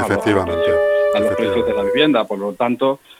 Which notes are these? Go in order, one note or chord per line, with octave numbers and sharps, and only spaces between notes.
A3
G#4 D5
B4